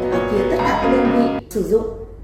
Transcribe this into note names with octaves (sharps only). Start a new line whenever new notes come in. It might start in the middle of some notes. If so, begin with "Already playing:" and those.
Already playing: A#2 F#3 B3 D#5
A#2 C#5
F#3 B3
C#2 A#5
B5
A#5
C#3 F#3 A#3
C#2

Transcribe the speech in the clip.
phía tất cả các đơn vị sử dụng